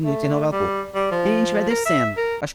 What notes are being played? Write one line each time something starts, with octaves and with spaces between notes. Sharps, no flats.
A3
G3
G3
F3
A#4
E5
A#4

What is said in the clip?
muito inovadora. E a gente vai descendo. Acho